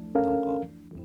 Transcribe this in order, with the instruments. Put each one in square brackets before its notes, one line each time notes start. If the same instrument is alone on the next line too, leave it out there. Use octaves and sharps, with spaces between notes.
[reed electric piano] C#4 A4 A#4 F5